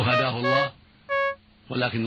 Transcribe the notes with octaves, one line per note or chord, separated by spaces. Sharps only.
D#5
C#5
C#5